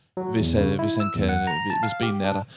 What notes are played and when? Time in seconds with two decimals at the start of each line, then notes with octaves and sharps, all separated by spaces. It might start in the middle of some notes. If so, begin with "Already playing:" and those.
0.17 F#3
0.40 E2
0.57 C#3
0.79 E4
1.00 E6
1.15 E2
1.29 F#5
1.47 A#5
1.70 A5
1.83 F5
2.03 G4
2.24 D4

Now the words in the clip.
hvis, han, hvis, han kan, øh, hvis benene er der.